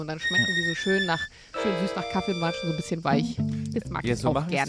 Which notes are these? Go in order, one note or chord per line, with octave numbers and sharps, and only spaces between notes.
A#6
A6
E4 G#4 A#4 C5 D5 E6
F5 D6
C5
E3 A#3 B3
G2 D3 A3
C2
G#1
C#2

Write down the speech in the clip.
und dann schmecken Ja. die so schön nach, schön süß nach Kaffee und waren schon so ein bisschen weich. Das mag Ja, ich so auch machen es gern.